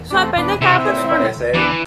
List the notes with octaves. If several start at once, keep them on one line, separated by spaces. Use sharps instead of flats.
D4
A3 C4
B3 D4
C3 C4 E4
E3 B3 D4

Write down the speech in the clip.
Eso depende de cada Que me persona. parece,